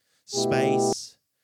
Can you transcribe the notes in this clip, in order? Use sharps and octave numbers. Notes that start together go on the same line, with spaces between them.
B2 A3 E4 G4